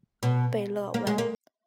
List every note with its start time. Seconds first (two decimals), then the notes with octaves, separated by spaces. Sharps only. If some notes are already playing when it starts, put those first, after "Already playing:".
0.23 B2
0.94 A#3
1.07 G#3
1.18 A#3